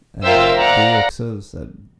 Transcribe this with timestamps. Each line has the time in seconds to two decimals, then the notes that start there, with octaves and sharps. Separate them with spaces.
0.22 F4 A#4 C5 E5 G5 E6
0.54 D5 F5 F#5 A#5